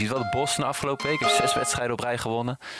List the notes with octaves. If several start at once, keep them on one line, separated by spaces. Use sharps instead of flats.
F5
C6
G#4 D#5 F5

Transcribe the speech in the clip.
Je ziet wel de Boston afgelopen week heeft zes wedstrijden op rij gewonnen.